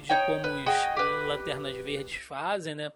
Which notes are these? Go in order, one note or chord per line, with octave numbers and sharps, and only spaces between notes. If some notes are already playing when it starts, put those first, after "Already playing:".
D#4 C#5 G5
B4
F#4 G#4 D#5 G5
G4 B4